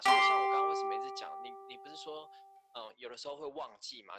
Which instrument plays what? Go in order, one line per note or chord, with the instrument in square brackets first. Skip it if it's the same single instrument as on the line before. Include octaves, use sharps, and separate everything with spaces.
[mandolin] G4 C6